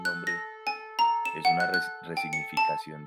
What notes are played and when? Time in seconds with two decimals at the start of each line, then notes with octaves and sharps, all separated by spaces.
0.05 F#6
0.27 A#6
0.67 G#5
0.99 A#5
1.25 E7
1.45 F#5
1.60 F#6
1.74 F#6
2.17 G5
2.33 C#7
2.57 A5